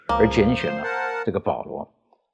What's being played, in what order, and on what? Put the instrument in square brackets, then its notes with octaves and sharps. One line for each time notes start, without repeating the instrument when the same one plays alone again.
[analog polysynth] C#2 [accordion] F3 [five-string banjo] A#3
[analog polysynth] C5
[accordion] A#4 F#5 A5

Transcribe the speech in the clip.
而拣选了这个保罗。